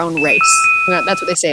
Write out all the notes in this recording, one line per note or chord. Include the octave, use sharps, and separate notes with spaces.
E7
D#7
E6
D#7
D#7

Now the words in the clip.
own race. That's what they say.